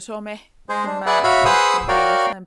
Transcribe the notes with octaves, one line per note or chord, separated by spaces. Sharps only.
G#3 G#4 C5
D4
G#4 B4 D5 E5 F#5
F#4 C#5 E5 F5 B5
G#4 B4 C5 F#5 D#6 E6
F#4 A#4 C#5 D5 F5 G5